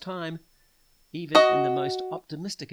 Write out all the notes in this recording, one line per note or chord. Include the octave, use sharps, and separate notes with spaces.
F#4 D#5